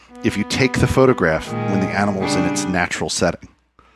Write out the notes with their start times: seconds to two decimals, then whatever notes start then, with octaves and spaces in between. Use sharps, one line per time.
0.12 B3
1.45 A#2 D#3 G#3
2.19 C#3 G3 D4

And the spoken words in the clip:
if you take the photograph when the animal's in its natural setting